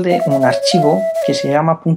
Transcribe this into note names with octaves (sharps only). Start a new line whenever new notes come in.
F5
E5
E5
E5
C#5
C#5
F5
E5
E5
C#5